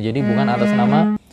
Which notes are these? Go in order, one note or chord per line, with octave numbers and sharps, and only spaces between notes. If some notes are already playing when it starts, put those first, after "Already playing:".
G#3
G#3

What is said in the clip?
Jadi bukan atas nama